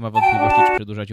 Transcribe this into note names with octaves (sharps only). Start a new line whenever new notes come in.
A5
F#4 G5
D4
A5
F#4